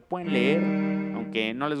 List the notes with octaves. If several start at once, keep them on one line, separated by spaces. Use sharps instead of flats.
D#3 G3